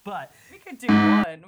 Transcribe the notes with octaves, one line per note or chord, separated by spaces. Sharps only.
G#2